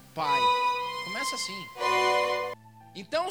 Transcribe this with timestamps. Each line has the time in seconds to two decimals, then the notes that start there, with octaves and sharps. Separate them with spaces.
0.21 B4 B5 D#6
0.82 C6
1.77 F#4 B4 D5 C6